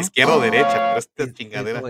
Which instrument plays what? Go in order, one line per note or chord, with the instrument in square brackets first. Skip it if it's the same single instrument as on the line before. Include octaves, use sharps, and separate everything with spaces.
[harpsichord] F3 A3 B3
[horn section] C#5 F5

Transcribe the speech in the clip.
Izquierda o derecha, pero esta Es- es- chingadera.